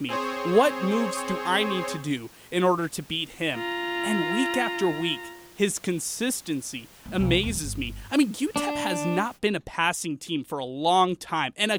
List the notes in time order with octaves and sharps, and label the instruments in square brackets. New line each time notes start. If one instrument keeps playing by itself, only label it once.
[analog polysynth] C4 G#4 C5 C#5
[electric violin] F4 A#5
[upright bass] A#1 G#3
B1 C3
D1 F#3
G1
[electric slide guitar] D4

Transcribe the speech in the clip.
me? What moves do I need to do in order to beat him? And week after week, his consistency amazes me. I mean, UTEP has not been a passing team for a long time and a